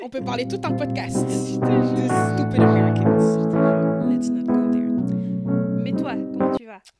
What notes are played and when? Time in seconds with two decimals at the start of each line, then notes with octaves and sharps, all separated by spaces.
0.18 A#2 G3 C4 F4
0.66 A#2 G3 C4 F4
1.14 B2 G3 C4 D#4 F#4
1.62 B2 G3 C4 D#4 F#4
2.09 A2 E3 A3 D4 F#4
2.57 A2 E3 A3 D4 F#4
3.05 E3 A3 C#4
3.53 E3 A3 C#4
4.01 G#3 B3 E4
4.49 G#3 B3 E4
4.97 B2 F#3 A3 C#4
5.44 B2 F#3 A3 C#4
5.93 G3 C4 D#4
6.40 G3 C4 D#4